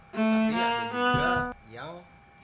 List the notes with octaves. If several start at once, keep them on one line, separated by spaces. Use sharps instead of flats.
A3
A#3
B3